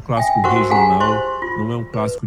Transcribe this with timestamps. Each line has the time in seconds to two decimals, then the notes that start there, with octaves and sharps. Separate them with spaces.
0.17 E5 G5 G#5
0.44 F#4 A#4 C5 F#5 C#6
0.70 G4 G#4 F5 F#5 G#5 A#5
1.00 E4 C5 C6 C#6
1.42 F4
1.94 B4